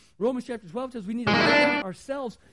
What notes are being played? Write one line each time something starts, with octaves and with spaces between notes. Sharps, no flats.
G#3
A#3
E4
D4